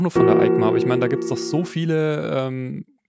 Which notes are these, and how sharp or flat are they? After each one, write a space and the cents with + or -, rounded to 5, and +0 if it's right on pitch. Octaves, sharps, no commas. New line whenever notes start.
F3 -35 A#3 +0 F#4 +25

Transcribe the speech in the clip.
nur von der EICMA, aber ich meine, da gibt es doch so viele ähm,